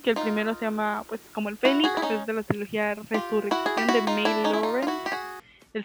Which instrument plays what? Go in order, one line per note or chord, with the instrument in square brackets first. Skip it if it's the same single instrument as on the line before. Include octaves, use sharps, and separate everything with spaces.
[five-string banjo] D#4 F4
E4 F#4
F#4 G#4
E4
C#4 D#4
F4 G4
E4 F#4
G#4
G4
E4 F#4
D#4 F4
D4 E4
C#4 D#4
E4
D#4 F4
F4
E4 F#4
G4
F#4 G#4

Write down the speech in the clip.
que el primero se llama pues como el Fénix, es de la trilogía Resurrección de May Lawrence. El